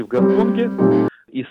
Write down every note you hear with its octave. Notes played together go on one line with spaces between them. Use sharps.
G3 C4 G4
A#2 A3 C4 D#4 G4